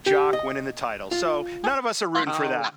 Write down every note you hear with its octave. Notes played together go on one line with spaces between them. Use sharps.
G4
D#5
F4